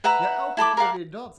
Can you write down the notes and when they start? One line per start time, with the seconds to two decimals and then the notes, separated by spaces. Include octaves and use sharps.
0.04 B4 E5 F#5 A#5
0.57 E4 A4 B5 D6
0.77 A#4 D5 F5 F#5